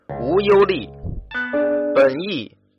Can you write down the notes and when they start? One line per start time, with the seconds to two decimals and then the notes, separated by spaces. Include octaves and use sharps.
0.10 C#2
1.31 B3 A5
1.53 D4 G#4 D5